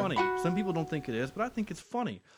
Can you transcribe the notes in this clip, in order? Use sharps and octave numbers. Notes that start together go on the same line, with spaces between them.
F#4 F#5 B5